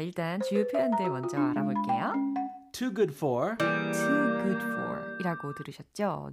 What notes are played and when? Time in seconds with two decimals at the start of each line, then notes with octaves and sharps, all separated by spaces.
0.41 C5
0.55 B4
0.75 E5
0.92 A#5
1.04 F#4
1.23 F4
1.37 D4
1.56 G#3
1.76 B5
1.89 G5
2.14 C#4
2.36 F#5
3.60 E3 G3 A#3 G#4 D6 G6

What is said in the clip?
일단 주요 표현들 먼저 알아볼게요. Too good for. Too good for 이라고 들으셨죠?